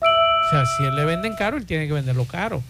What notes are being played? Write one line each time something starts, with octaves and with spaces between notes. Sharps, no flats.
E5 E6 D7 F#7